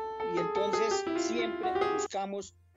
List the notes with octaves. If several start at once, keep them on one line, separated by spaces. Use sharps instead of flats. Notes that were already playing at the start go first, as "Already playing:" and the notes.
Already playing: A4
A4
G#4
A4
G#4
G4
E4
F4
F4
F#4
G4
G#4